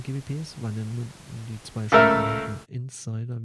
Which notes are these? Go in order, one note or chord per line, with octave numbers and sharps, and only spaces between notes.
C#2 A3 A4 A#4 E5